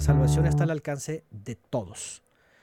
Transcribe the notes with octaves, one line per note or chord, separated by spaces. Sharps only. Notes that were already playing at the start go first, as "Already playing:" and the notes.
Already playing: D2
D3